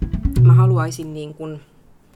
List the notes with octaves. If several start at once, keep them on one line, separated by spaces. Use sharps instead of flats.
E4
A3
C#4
B2